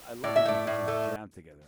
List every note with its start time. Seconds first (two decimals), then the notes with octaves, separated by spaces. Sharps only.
0.24 A2 D5
0.36 E5
0.46 A3 D5
0.67 A2
0.88 A3